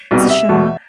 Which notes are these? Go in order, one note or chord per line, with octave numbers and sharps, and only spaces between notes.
C2 B2 G3 B3 D#4
E5
E2 B2 A3